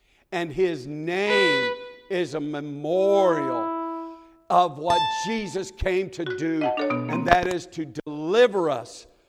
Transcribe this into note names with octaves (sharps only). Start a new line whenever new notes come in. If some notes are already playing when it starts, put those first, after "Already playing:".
B4
E4
A5
F#4 F#6
D#5 F#5 A5
D4 A4 C#5
B2 B3
A#3 C4